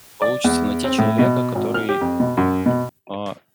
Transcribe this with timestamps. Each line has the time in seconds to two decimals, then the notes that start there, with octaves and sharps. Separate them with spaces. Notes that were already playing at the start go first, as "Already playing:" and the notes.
0.22 D5
0.44 E2
0.84 C4
0.98 A2
1.19 B2
1.55 G#1
1.74 F6
1.89 G4
2.01 F2
2.20 B2
2.37 F#2
2.66 B2